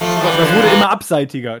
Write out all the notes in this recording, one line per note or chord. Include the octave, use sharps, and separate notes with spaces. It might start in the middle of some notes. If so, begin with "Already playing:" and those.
F3 A3
A3
E3 G3
D3 F3
D3
C3 E3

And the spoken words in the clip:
das, das, wurde immer abseitiger.